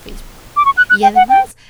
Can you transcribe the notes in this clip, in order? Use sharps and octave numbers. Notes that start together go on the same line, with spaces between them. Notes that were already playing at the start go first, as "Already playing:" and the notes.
D6
C#6
F#6
F#6
G5
F#5
G5